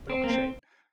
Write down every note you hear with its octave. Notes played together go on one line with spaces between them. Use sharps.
C4
A#3
C4